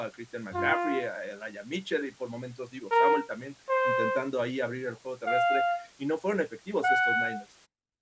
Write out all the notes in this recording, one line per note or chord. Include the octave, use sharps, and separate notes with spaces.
F4
A#4
C5
F5
F#5